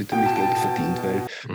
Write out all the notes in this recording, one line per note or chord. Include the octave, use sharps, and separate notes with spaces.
B2 G5
A5
B2 G5
A5
B2
B2
B2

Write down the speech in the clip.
wird damit Geld verdient, weil mhm.